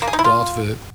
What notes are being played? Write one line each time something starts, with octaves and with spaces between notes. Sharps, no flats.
A#3
G#4
D#4
E4
F4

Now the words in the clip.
dat we